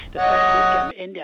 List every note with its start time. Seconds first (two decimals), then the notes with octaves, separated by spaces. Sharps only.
0.17 C#5 D#5 F#5